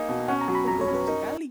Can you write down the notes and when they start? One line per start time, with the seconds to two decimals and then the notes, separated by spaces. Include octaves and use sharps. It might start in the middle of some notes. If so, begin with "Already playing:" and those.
Already playing: A#3 D#4 G#4 F5
0.09 B2
0.28 C#4 F#5
0.41 A#5
0.48 F#3
0.55 B5
0.68 F2 A#5
0.81 C#5
0.87 C#4
0.94 B4
1.07 D#4 A#4